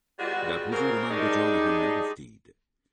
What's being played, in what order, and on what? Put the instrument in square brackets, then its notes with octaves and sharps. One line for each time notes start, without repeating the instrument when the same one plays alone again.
[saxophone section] G3 G#3 B3 F4 F#4
C#3 C4 A#4
G3 G#3 D4 D#4